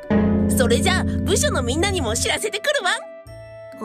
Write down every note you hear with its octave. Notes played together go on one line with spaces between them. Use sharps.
D#1 F2 G#3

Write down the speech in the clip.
それじゃあ部署のみんなにも知らせてくるわ。